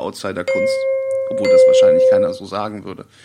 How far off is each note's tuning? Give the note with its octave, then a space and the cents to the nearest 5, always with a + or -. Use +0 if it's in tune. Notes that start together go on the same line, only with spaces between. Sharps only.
C5 +35
C5 -15